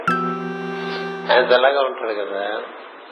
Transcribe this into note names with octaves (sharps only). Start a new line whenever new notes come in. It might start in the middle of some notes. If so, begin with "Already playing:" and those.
F3 B3 F#4 G4 E6 G6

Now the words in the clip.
ఆయన తెల్లగా ఉంటాడు కదా.